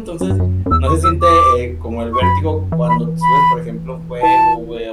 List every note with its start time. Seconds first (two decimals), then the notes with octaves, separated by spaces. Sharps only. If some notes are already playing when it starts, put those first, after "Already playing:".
0.21 F#2
0.30 G2
0.39 F#2
0.66 F#2
0.71 E2 E6
0.87 C#6
1.04 E6
1.22 D6
2.13 C#6
2.22 F#2 B5
2.72 E3
2.89 B5
3.22 B5
4.22 E3 A5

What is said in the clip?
Entonces, no se siente eh, como el vértigo cuando subes, por ejemplo, un juego, güey, a